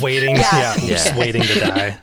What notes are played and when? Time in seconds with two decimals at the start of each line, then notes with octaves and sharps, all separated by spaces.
0.17 A6
0.28 E5
0.39 G5